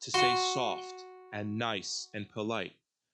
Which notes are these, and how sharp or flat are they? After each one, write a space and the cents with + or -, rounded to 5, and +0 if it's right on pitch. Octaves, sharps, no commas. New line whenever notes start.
F#4 -5 C6 +0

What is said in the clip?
to say soft and nice and polite